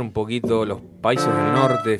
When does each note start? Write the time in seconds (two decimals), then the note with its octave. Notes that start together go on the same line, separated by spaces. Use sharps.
1.16 D3 F3 E6
1.56 E5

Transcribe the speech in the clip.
un poquito los países del norte,